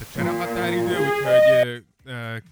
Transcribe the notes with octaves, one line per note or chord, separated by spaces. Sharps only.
A#2
G#4
D#5